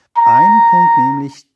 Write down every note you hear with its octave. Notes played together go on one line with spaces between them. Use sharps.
A#5